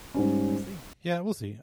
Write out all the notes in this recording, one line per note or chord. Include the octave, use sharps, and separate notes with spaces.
G#2 G3 C#4